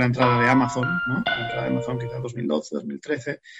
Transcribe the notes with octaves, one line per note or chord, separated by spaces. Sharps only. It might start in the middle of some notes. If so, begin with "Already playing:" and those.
F5 B5 C#6 E6 F#6
F6
F5 F#6
A#4 D5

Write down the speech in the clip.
la entrada de Amazon, ¿no? La entrada de Amazon quizá 2012, 2013,